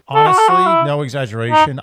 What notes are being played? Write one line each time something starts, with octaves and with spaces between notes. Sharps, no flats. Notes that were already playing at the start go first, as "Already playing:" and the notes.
A4
F#4
A4
F#4
E4
D#4